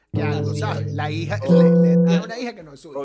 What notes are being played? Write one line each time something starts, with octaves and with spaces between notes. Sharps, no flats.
G#2 D3
F3 B4